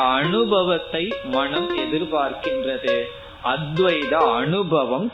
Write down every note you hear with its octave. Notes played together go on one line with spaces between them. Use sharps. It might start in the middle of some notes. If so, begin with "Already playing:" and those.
F4
C#5
C5
F4
F4
D#4
C5
C#5
C5
C#5
C5
A#4